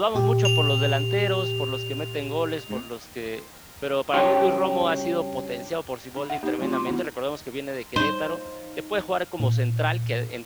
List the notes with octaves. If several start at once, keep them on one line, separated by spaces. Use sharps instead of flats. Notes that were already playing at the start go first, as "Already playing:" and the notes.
A#2 G4
F7
G2 C#3 F#3 G4 C#5 C6
D4
E5 F#5
A#3 D#4 G4
F#3 A3 C4 F4 G4
C6 D6
D#3 B3 E4 F#4
D#4 C5
A#2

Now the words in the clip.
vamos mucho por los delanteros, por los que meten goles, por Mm. los que... Pero para mí Luis Romo ha sido potenciado por Siboldi tremendamente. Recordemos que viene de Querétaro. Te puede jugar como central, que en